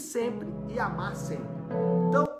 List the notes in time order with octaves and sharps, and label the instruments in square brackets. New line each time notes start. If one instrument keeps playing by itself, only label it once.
[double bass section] B1 C#3 E3 [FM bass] G#3
[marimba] F3 C#5 [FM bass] B3 [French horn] A4